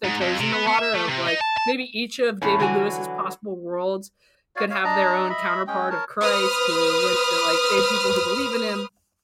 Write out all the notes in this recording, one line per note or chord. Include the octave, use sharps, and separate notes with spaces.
G#2
F2
C3
B3
B3
E5
A3
C3
D#4
A5
A5
E2 A2 C#4
D3 E3 F#3 F#4 G#5
F#4 C#5 D5 F5
C#5 F5
D4 D#5 A5 A#5
D#5 E5 B5
G#3 C#4 G5
A#4 C#5 A5
B4 C5 D#6 F6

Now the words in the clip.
their toes in the water of like maybe each of David Lewis's possible worlds could have their own counterpart of Christ who went to like save people who believe in him.